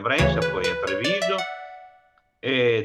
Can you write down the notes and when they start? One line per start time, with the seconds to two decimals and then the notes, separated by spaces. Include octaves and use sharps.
0.18 D2 C#3 E3 C#5
0.42 B4
0.64 B4
0.87 C#5
1.04 D5
1.22 E5
1.38 F#5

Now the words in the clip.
Brescia, poi a Treviso e